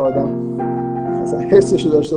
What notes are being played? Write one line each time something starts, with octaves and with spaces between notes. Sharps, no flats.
F5
C3 F3 A#3 E5
C3 F3 A#3 G5
G5
G5
C3 F3 A#3 F5
F5
C3 F3 A#3 E5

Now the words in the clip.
آدم مثلا حسش رو داشته